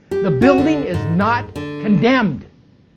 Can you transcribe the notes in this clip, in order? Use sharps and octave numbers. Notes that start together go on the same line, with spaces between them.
G4
F#4
D3
G#2
G#2
D3